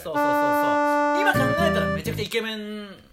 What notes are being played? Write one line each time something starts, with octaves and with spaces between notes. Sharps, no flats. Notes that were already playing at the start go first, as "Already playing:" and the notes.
D4
A#1 A#2 C#3 D5
E2 G3
G#1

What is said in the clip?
そうそうそうそう。今考えたらめちゃくちゃイケメン。